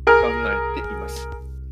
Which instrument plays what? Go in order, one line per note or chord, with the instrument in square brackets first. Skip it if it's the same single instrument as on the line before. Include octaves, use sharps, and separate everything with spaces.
[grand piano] G#4 A#4 F6